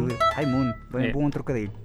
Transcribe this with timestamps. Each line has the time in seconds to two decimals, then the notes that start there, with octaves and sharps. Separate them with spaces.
0.10 C#5
0.20 E5
0.31 A5
0.42 E5